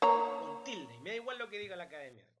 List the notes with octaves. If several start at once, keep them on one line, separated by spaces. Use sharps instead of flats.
A#3 C#5 A#5